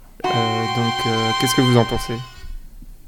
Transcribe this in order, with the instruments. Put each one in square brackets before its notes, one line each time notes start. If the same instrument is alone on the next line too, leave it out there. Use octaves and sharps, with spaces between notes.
[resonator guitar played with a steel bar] F#4 [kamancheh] G5 C6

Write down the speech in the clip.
Euh, donc, euh, qu'est-ce que vous en pensez?